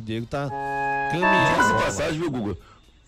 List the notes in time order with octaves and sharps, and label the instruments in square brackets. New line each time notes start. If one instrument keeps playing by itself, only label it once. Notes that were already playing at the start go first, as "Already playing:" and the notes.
[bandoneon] C#3 [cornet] G#5
[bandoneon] D#4 E4 C#5 [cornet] A5
[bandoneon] G#2 [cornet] C5 [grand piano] B5 F#6